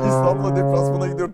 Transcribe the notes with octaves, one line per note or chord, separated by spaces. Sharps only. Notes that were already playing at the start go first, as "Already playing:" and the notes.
Already playing: C3
C#3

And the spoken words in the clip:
İstanbul'a deplasmana gidiyorum